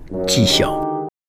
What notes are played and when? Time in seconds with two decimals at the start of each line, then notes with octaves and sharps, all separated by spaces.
0.11 F#2
0.49 D3 D#3 G#3 D#4 F#4 G4